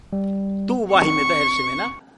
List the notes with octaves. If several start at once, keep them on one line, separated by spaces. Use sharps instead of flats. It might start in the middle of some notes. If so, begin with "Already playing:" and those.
G3
C4 C#6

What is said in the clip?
Tú vas y me traes el sevenat,